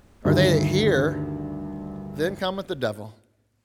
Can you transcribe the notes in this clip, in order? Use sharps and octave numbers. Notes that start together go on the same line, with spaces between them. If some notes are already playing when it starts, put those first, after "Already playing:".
D2 G2 D3 D#3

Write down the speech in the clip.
are they that hear, then cometh the devil,